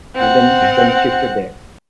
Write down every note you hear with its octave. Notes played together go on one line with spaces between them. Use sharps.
C4 F#5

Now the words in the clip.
and then Okay. then shifted there